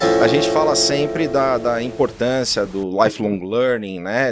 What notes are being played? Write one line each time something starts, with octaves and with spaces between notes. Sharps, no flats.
A2 F3 A3 C#4 A4 A5